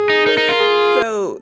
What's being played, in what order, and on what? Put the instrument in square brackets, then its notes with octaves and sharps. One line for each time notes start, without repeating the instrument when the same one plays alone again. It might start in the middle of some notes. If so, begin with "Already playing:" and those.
Already playing: [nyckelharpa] G#4
[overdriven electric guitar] D#4
[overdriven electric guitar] D#4 [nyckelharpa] A#4
[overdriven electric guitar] D#4
F4
[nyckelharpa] G#4